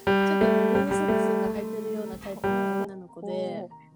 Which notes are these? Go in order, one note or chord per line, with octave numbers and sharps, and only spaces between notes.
G3
A3
G3
G3
A3
G3